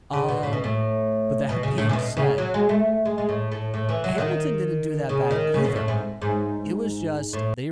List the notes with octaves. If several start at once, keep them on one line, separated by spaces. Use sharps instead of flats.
C#3
B2
A2
B2
A2
B2
C#3
A2
C#3
B2
C#3
F#3
G#3
A3
G#3
G#3
A2
A2
A2
E3
F#3
D#3
C#3
D#3
C#3
B2
A2
G#2
G#2
A2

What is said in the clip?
Um, but that being said, Hamilton didn't do that bad either. It was just they